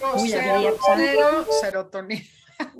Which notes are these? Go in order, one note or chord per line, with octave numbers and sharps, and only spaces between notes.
C5 G5
A4
D5 G5 C6
A4
D5 G5 C6
E4
A4 D5 A5
E4
A4 D5 A5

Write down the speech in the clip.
muy abierta. Cero serotonina.